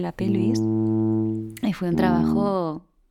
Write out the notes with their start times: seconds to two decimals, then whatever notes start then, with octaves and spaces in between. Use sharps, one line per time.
0.20 A2
1.92 D#2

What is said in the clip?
la pelvis, y fue un trabajo